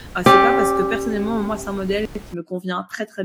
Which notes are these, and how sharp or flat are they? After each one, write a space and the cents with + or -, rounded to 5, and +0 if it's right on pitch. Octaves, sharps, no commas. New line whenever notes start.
C#4 -40 G4 +0 D5 +0